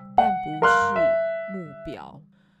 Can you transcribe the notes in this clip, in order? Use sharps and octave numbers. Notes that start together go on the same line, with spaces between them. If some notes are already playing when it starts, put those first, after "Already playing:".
F#5
A#4 F5 C6 F6 F#6
E5